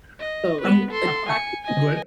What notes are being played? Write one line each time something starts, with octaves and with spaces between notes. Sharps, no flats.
D#5
B3 B4
A4 C6
G#5 C#7
D#5 G#5